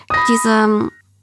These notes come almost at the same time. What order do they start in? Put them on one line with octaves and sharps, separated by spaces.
D#6 A#6 B5